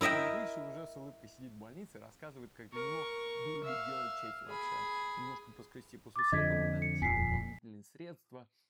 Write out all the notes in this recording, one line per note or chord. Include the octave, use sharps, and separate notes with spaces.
E4 A#4 D#5 E5 G5
A#4 C#6
E5 F5
G#4 B5
D6 A6
F2 D3 D#5 G#6 B6
C#7
D#1 F2 G#5 B6 C7